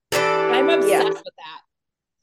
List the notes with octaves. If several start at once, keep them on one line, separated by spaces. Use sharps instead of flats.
E3 D4 G4 A4